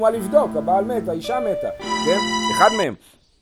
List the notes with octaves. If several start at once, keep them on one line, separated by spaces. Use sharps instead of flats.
A2
D5
A3 F4 G4 B5